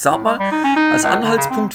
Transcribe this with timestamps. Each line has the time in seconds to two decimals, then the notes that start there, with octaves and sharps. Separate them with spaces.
0.10 A2
0.25 G#3
0.39 G3
0.51 D#4
0.64 C#4
0.76 D#4
1.02 C#2
1.24 D3
1.37 C#3
1.50 C4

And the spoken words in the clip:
sag mal, als Anhaltspunkt